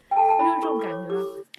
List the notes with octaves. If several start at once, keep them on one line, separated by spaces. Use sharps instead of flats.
G5
A4 A5
A5
E4 B5
A4 C#6
D6
C#5
G4 D6